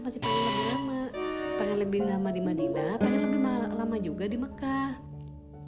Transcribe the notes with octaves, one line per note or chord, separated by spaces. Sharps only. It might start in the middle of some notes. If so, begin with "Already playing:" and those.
C3 C#5 B5
D#4 F#4 D5
A3 C5 F5 F#5
E5
D#4
E4 F4 C#5
A#4 C5 D5 G5
G#3 D4